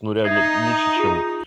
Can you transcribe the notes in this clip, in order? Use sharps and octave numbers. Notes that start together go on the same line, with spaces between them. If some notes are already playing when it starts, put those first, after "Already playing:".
D#4 E5 G#6 C7
F4 G#4